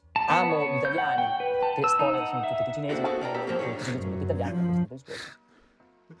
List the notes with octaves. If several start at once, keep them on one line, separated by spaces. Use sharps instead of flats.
A5
B3
C#5
G6
F#5
G5
B4
A5
E6
D#4
F#5
E5
A#3 C4 D4 E4 F#4 A4
B3 C4 F#4 G#4 A4 A5
A#4 D5 G5 A#5
C4 G4 A5 A#5
G#2 D#3 F3 F#3 A#3
C#4 D4 F4 G#4 C#5
F#2
F3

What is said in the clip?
amo gli italiani, che spoiler sono tutti ticinesi, ma eh, o ticinesi sono tutti italiani, ma questo è un altro discorso.